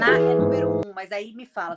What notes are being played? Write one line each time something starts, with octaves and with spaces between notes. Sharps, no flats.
E3 G#4
G#2